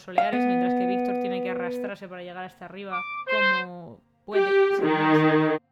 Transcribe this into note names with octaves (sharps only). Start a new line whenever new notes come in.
F5
B3
D6
C5
G4
D#3